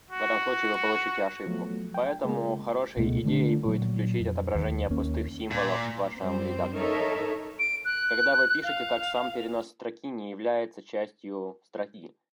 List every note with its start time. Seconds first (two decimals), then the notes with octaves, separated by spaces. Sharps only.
0.11 F#4
1.46 F3 F#3 A3 B3
1.94 G5
2.23 C#3 G#3 A#3
2.97 C#2 B2 G#3 A3
3.25 D3 A3 B3 D4
3.66 A#2 F#3
4.20 F2
4.55 D#2
4.90 D#2 A#3 C#4
5.51 A#2
6.18 F#2 G3 C4 C5
6.76 D#4 A4 A#4 C#5 E5
7.59 D7
7.85 F#6
8.64 F5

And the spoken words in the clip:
В этом случае вы получите ошибку. Поэтому хорошей идеей будет включить отображение пустых символов в вашем редакторе. Когда вы пишете так, сам перенос строки не является частью строки,